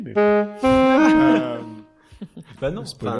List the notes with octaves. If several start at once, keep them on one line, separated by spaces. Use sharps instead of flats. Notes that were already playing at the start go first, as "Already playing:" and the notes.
G#3
C4
D#4